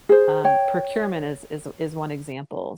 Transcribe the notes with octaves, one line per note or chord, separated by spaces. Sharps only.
G#4 C5
C#5 G5